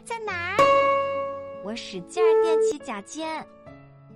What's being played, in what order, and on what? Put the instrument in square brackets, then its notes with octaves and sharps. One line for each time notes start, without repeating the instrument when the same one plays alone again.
[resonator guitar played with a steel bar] C#5
[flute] A4